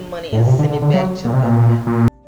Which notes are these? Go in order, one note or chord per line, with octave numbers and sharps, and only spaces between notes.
A2
A#2
C3
D3
D3
D3
F#3
A#2
C3
A#2
A#2